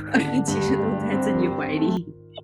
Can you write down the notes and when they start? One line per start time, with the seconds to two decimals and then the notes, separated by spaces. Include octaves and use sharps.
0.16 D3
0.48 G2
0.80 G3
1.12 C4
1.45 C4
1.77 A3